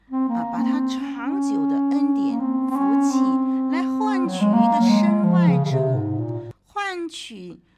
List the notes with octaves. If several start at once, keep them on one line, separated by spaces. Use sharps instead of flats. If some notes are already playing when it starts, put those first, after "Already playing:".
C4
A#3
C#4
C4
C#4
C#4
A#3
C4
C4
C#4
C4
F#3
G#3
A#3
F#3
G#3
F3
C#3
C#3
C3
G#2
A#2